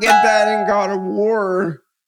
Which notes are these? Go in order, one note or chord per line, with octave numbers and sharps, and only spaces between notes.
E5 F#5 G#5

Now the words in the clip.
get that in God of War